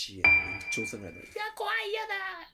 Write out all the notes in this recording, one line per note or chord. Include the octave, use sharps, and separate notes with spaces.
D7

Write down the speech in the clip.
園年長さんぐらいの、いいや、怖い、嫌だ。